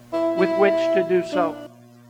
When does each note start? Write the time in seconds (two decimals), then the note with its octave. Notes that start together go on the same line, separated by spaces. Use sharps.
0.13 E4
0.37 E4
1.32 D4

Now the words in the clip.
with which to do so.